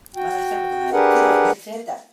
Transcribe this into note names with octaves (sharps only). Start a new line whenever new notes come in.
F#4 G5
D4 G4 G#4 A#4 B4 F#5